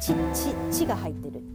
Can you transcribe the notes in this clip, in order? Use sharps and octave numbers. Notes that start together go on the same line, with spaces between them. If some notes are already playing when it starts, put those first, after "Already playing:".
A1 E3 A5